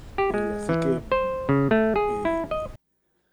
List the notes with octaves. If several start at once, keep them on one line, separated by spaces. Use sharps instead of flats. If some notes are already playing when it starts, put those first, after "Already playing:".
G4
G#3
E3
C5
C#3
A3
G#4
E4
D#5